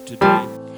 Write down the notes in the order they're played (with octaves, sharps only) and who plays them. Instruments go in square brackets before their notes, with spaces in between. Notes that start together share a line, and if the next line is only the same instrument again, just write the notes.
[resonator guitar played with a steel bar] F3 [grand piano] G3